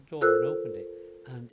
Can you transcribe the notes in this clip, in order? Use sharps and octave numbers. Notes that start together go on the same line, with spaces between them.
F4 A4 A#4 C5 E6 F#6